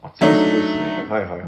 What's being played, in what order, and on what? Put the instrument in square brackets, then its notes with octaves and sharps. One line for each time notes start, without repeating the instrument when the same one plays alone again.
[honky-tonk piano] F#3 A3 D4 D#4